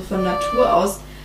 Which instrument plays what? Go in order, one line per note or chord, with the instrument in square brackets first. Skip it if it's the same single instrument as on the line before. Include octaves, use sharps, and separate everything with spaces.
[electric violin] D5